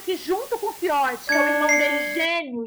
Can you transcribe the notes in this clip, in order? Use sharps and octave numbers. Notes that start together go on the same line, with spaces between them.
D4 G#6 C#7
C7 C#7